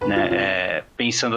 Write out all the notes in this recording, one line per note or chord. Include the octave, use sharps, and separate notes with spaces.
D2 B4
F4
C3
F4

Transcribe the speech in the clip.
né? É, pensando